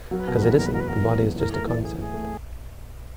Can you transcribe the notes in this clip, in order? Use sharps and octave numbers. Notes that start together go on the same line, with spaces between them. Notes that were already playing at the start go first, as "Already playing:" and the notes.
F#3 A#4
B4
B2 A#4
B4
E2 A#4
B4
F#1 A#4
B4
F#3 A#4
B4
B2 A#4
E2
F#1
A2 A#4
A3 A#4
E3 D5
A2 G#4
A2 G#4
A3